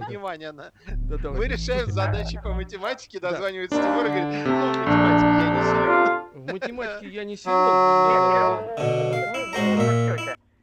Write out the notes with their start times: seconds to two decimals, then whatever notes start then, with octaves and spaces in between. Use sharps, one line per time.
0.88 D1
1.29 D1
1.46 A1
1.86 G#2
2.12 A1
2.44 A#1
3.72 D#2 D4
4.05 D3
4.45 C3 A3
4.86 A#1 D4
5.52 C3 D4 A4
5.84 F4
7.46 F#3
8.77 B2 D3
9.13 F5
9.34 E4
9.53 G#2 F#4 C5 A#5
9.77 A#2 E5
10.18 E4